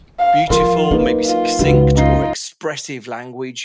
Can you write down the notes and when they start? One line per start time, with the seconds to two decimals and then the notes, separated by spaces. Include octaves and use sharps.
0.19 F5
0.50 F3 F4 A#4 C6
0.91 F#3 A#3 D#4 B4
1.25 F4
1.59 C#2 D#4 F#4 B4
1.96 F#2 D#4 F4 C7